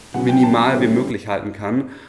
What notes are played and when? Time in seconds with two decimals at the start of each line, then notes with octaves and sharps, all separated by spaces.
0.14 C#3 F#3 B3 F#5
0.29 G5
0.43 A5
0.58 B5
0.73 D3 G3 C#4 E4